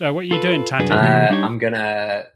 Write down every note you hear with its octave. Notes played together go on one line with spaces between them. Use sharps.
F4 A4 B4
C2 F#2 D4 F#4 G#4 B4
C3 E3 A#3 F#4 G4
G3 D4 D#4 G4 C#5